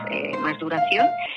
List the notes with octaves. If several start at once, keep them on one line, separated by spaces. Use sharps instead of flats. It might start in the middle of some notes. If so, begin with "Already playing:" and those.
Already playing: A#2 G#3
C5
F5
F5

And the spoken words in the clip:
eh, más duración.